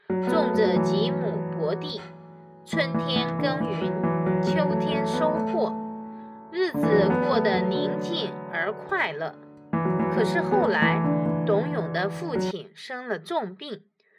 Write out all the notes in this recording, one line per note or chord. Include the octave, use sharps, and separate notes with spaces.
F#3
B3
A3
F#3
F#3
E3
E3
E3
E3
D3
E3
F#3
E3
F#3
F#3
A3
A3
B3
A3
D3
E3
F#3
A3
B3
A3
F#3
D3
E3
F#3
E3
F#3
B3
A3
E3
D3
E3
F#3